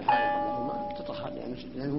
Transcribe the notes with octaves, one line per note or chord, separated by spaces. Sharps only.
D5 G#5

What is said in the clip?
حاله قبلهما تطهر لأنه